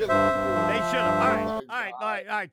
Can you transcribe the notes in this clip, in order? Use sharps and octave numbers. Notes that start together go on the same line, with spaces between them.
G2 C5 E5
G2
F3
F3
G2
A3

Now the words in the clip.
killing me, dude. They should have. All right, all right, all right, all right.